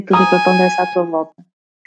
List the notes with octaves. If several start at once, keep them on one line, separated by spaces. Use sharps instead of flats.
G#5 A#5 D#6